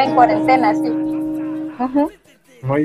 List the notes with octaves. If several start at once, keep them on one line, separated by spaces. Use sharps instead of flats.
F#2 C3 D#3 C#4 D#4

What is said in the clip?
en cuarentena, sí. Muy